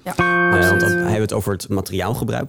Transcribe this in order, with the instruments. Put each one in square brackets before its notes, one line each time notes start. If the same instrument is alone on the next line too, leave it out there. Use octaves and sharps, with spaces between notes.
[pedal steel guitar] F3 C#6 [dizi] G6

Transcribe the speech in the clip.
Ja, uh, want dan hebben we het over het materiaalgebruik.